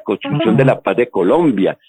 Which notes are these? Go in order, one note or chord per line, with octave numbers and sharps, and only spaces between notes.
C#4
D3
E4
F#3
C#3